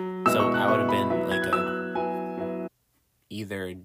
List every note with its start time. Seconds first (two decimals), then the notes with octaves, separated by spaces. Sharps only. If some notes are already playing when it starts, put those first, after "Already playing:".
Already playing: F#3
0.26 B2 G#3 B3 E4 E6
0.40 C#6
0.54 F#6
0.68 B2 G#3 B3 E4 C#6
0.89 B5
1.10 F#3 B3 E4 E5
1.31 G#6
1.42 F#6
1.53 F#3 B3 E4 E6
1.67 F#6
1.95 F#3 B3 E4 G#5
2.37 F#3 B3 E4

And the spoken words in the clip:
So I would have been like a either